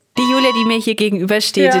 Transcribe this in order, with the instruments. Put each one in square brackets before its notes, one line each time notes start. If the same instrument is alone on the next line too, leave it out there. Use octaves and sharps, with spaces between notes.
[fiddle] B5 [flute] C#6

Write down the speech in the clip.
die Julia, die mir hier gegenübersteht, ja.